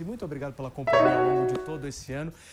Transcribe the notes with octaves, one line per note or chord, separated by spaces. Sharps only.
E5
C#5
D#4
F#4